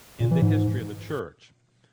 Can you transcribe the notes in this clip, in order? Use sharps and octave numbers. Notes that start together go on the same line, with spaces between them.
A#2
E3
G#2